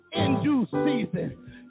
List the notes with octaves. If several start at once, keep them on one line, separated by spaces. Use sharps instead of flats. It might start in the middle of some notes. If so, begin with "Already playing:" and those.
A2 E3 G3 B3 G4
D3 B3 G4 B4